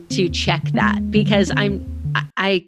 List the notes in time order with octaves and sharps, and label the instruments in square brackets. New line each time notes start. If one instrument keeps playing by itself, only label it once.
[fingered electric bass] D3 C4
D#2
D3
D3
A#3
D#2 G#3
D#2
D3 G#3
G3
D#2 G#3
D4
D3 C4
D#2
D#2
D3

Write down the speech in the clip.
to check that? Because I'm I